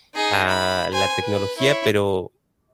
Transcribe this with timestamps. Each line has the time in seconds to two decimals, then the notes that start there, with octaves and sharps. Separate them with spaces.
0.15 D#4 G#4
0.49 B5
0.92 C5 G#5
1.21 B4
1.58 E4 C#5